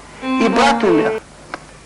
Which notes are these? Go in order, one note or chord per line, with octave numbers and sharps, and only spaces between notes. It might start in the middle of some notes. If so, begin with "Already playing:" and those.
C4
A#3
A3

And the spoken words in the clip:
И брат умер.